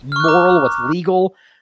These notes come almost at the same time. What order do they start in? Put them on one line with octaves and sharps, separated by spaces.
F6 C#6 F#6 D6 A#5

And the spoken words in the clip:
moral, what's legal,